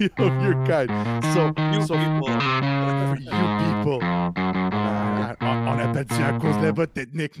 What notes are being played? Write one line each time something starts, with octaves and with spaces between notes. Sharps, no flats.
C3
G#2
A#2
D#3
D#3
D#3
A#2
C#3
C3
C#3
G#2
F2
F#2
F#2
G#2
A#2
A#2
G#2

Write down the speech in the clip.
of your kind. So You so for- people, for you people. On a, on, appelle tu à cause de la vote technique?